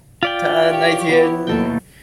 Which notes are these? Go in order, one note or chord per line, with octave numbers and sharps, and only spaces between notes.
F4 D5 G5 B5
G4 C#5
B3 E4
D#2 B2 A3 A4 G5